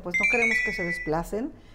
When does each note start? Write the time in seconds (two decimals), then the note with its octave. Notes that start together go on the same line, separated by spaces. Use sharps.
0.14 C7
0.23 D7
0.33 D#7
0.42 C#7
0.51 B6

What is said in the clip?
Pues no queremos que se desplacen.